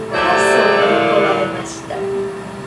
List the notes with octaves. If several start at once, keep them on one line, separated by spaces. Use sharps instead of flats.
F#3 A3 C4 E4 D5
D3 F#3 A#3